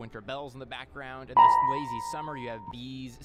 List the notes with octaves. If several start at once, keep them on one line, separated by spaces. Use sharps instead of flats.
A#5 B5